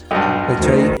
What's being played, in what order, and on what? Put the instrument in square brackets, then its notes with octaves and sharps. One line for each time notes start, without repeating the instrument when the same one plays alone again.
[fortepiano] B1 G2
[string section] D2 D#3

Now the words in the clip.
¿Cachai?